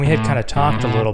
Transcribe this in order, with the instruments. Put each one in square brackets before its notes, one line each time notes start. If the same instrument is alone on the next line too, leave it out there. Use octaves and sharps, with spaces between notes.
[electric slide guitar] B2
A2
G2
A2
B2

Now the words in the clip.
we had kind of talked a little